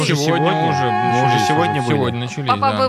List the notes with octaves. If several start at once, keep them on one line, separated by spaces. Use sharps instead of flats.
F#4 G#5